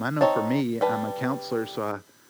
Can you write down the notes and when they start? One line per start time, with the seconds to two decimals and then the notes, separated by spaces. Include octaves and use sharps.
0.21 C4 D#4 C#5 A5
0.81 G3 B4 A5